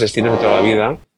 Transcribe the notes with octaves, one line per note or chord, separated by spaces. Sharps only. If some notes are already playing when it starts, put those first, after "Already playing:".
F#2 A#2 D#3 F3 F#3 A#3